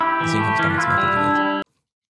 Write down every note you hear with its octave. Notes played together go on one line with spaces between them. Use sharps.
E4 G4
E3
A3
E3 C#4
D4
E4 F4
G3
D4
G3
E4